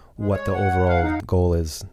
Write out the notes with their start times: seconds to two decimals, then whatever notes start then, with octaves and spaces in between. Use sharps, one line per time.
0.19 G#3
0.33 C#5
0.54 F#5
0.88 F5
1.03 D#4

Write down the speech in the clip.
what the overall goal is.